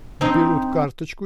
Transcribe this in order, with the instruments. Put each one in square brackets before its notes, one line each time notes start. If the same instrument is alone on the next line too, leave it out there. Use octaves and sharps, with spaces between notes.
[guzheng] C4 D#4